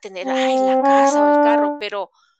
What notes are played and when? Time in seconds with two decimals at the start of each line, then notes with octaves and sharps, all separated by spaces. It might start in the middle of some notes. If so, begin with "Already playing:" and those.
0.25 C4
0.82 C#4
1.11 D4